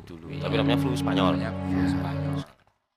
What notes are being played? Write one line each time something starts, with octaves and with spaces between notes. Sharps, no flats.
F#2 D3 C#4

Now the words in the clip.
dulu. Tapi namanya flu Spanyol. Namanya flu Spanyol.